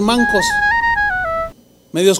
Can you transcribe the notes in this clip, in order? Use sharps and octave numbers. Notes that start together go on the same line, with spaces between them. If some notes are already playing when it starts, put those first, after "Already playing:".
G#5
A#5
G#5
G#5
A#5
A#5
G#5
F#5
E5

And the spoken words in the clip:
mancos, medios